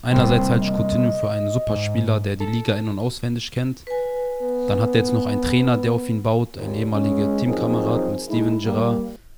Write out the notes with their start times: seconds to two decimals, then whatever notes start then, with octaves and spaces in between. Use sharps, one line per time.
0.10 C3 G3 A#3 C4
0.62 D#5
1.69 G#2
2.40 A4
3.87 B4 G#5
4.42 B3
6.57 D#2 A#2
6.92 G#3 C#4
7.46 F3 F#3 C4 D#4 G#4 A#4
8.29 G#3 A3 D#4 E4
8.65 G3 A#3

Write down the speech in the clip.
Einerseits halte ich Coutinho für einen super Spieler, der die Liga in- und auswendig kennt. Dann hat er jetzt noch einen Trainer, der auf ihn baut, ein ehemaliger Teamkamerad mit Steven Gerrard,